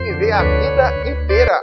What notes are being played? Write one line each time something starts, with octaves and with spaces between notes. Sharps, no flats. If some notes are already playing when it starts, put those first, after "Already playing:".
Already playing: F2 C5
D3
D5
D2 B4 C#5
D2
D2
C5 D5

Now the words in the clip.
viver a vida inteira